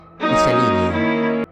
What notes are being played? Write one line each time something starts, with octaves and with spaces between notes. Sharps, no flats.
F#3 A#3 C#4 D#4
D#3 A#3 C#4 E4